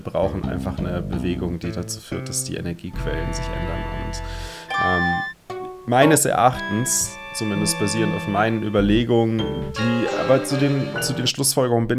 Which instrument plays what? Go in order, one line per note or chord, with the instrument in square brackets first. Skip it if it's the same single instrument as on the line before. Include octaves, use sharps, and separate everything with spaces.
[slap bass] D2
C2
G1
B1
A2
C3
[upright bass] F1 A#2 [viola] E3 A5
[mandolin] G5 D6 [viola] C6 [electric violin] A6
[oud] F#4
[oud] F#3 A#4 C5 [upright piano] C#4 D4 C#5
[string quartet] G3 E4 G#6
C#5 A5 D6
[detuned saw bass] E3
F#1
[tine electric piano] C#2 G3 [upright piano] A4 G7
[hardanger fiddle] G#4 C5 [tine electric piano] C#5 F6 A#6
[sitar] G2 G4
[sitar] C#3 [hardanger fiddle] D5
[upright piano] E1 F#6 F7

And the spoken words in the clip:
brauchen einfach eine Bewegung, die dazu führt, dass die Energiequellen sich ändern. Und ähm, meines Erachtens zumindest basierend auf meinen Überlegungen, die aber zu den, zu den Schlussfolgerungen bin